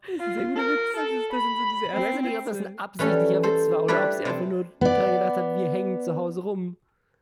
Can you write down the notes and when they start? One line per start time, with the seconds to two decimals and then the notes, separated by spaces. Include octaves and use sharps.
0.20 F4
0.56 A#4
0.97 A4
1.33 B5
1.95 C4
2.99 E3 G3 C#4 A4
3.43 A4 C5
3.88 G3 D4 E4 B4 D5
4.25 C3 E4 C5 A5
4.81 B3 D5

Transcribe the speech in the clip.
Das ist ein sehr guter Witz. Das, ist, das sind so diese ersten Ich weiß ja nicht, ob das ein absichtlicher Witz war oder ob sie einfach nur dran gedacht hat, wir hängen zu Hause rum.